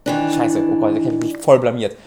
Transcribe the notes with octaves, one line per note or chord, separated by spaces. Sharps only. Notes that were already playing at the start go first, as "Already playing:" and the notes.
D#3 E3 D4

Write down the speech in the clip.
Scheiße, oh Gott, ich habe mich voll blamiert.